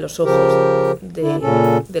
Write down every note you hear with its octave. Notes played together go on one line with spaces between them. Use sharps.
C#3 F3 G4 A#4
D3 E4
A#2 C#3 C#4 A4